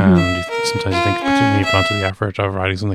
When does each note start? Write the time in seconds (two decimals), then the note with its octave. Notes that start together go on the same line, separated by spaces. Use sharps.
0.16 E5
0.50 A#4
0.91 F4
1.23 C#4
1.64 E5